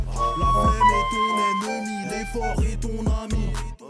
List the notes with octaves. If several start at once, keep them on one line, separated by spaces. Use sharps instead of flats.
A#2 C#6
F3 G#3
B5
A#2 C6
F3 G#3
C2 G5
B2 G#3
F#5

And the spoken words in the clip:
La flemme est ton ennemi, l'effort est ton ami.